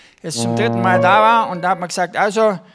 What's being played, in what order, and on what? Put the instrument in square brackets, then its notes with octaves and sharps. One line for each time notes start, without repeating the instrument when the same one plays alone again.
[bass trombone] A#2
[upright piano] C#5
C5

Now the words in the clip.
jetzt zum dritten Mal da war und da hat man gesagt, also